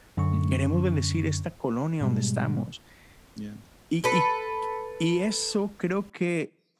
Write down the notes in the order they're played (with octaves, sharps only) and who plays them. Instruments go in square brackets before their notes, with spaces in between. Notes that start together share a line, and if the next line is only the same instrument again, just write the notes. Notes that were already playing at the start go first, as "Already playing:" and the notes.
[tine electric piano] F#2 D3 C#4 C#6
G#2 B2 G3 G#3
[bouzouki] A4 B4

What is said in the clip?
Queremos bendecir esta colonia donde estamos. Y, y, eso creo que